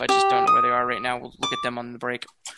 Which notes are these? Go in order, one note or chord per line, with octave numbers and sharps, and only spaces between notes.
G4
D#6
D6